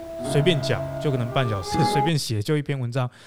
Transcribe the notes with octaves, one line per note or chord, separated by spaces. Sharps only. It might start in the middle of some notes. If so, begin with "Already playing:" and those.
Already playing: E4
B2
C#2 C#3
G4
G#4
E3
G3
G#3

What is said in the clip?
随便讲就可能半小时，随便写就一篇文章，